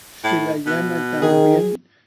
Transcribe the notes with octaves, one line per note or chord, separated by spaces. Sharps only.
A2
B2
D#3 G#4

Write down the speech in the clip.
se la llama también